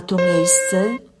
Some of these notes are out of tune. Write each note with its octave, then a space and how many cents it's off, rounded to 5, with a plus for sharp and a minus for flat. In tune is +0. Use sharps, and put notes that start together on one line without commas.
C5 +25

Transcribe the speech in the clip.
to miejsce,